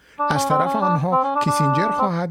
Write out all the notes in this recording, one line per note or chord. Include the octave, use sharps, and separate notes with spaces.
D4
C#4
C4
C#4
D4
C4
C#4
D4
D4
C4